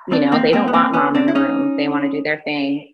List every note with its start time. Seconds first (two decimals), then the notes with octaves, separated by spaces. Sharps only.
0.12 C4 D4
0.32 A#3 C4
0.53 A#3 C4
0.68 B3
0.73 A#3 C4
0.93 B3 C#4
1.15 C4 D4
1.28 E4
1.35 C#4 D#4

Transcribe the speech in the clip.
You know, they don't want mom in the room, they want to do their thing,